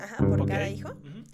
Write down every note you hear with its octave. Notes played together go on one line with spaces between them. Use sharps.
C#2 G2